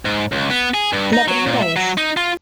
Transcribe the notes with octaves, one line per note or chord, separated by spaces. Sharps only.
G#2
C#2
B3
G#4
G2
D#4
F#3
A#2
E5
F#3
D#4
F4